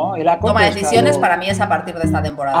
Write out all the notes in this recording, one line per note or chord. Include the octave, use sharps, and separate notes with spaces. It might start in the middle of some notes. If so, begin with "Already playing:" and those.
Already playing: A#2 F#3
F#2 F3
A#2 F#3 F#4
G#2 F#3
F#2 D#3 F#3 D#4